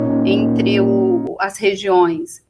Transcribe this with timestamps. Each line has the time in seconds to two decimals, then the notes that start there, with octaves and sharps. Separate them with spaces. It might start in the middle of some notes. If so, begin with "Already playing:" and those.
Already playing: A#2 C#4 D#4